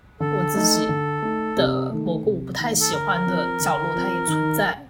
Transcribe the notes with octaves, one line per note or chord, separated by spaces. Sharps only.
D3 A4
A3 D#4
D3
A3 D#4
C3
D#3 A3
C3
D#3 A3
A4
D3 A#4
F3 C4
D3
F3 C4
D#3